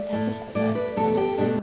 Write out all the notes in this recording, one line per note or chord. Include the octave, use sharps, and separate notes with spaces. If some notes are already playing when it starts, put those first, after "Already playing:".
Already playing: D5
A2 A3
A2 A3 D5
B4
E2 B2 A3 A4
A4
G4
B2 A3 D4